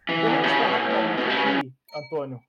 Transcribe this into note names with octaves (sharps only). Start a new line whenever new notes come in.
E3
D3
B2
C#3
B2
A2
A2
G#2
B2
C#3
C#3